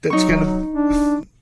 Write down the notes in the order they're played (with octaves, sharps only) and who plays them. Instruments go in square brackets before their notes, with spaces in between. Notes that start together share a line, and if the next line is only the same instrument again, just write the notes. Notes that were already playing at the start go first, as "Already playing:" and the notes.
[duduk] F#3 [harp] D#4 C#6
[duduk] D4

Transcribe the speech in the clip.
that's going to